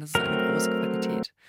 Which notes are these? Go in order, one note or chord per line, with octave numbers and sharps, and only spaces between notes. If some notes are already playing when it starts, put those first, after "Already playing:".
F#3 A3 C4 A#4